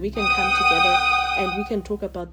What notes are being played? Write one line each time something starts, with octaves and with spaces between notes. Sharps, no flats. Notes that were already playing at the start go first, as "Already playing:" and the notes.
F#5 G5 D#6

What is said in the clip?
we can come together and we can talk about